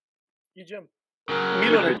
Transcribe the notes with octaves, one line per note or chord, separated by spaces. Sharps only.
C#3 F#3 A#4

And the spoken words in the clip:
E-Gym. Milon en Fit20.